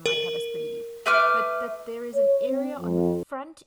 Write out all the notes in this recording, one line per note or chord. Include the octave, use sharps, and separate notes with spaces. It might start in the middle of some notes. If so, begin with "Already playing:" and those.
A#4
A3 B4 D6 F6
C#5
C4
F2